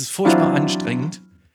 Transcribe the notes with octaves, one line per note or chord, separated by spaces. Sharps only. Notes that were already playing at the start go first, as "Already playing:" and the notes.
E3 F#3 C4 D4 E4 F4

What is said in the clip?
ist furchtbar anstrengend